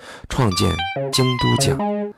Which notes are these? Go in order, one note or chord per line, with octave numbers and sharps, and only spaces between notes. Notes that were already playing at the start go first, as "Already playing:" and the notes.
D6
G5
C#3
C6
B5
C#3
G#3